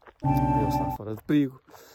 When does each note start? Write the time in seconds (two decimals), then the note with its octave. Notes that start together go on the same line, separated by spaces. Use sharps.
0.24 B1 C#3 D4 G5 A5